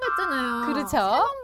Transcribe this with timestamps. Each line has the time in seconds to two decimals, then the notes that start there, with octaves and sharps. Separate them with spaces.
0.02 C6 D6 E6 F6 G6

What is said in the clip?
봤잖아요. 그렇죠. 세번